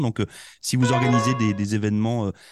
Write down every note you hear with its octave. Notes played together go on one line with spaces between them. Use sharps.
B4
F4
G#4
C#5